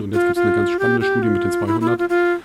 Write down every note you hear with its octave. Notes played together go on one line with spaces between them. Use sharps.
F4
F4
G4
G4
F4
E4
E4
F4
F4
F4